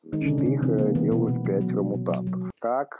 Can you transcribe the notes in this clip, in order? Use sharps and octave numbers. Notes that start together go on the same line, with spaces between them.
D#3 G#3 D#4
C#4
D3 D4
C3
C#3 C#4
C3
C3 E3 C4
G#3 A#3
E3 B3
B2 B3
B2
F#3
F#3
B2
B2
F#3
F#3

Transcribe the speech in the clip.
Значит, их э, делают пятеро мутантов. Как...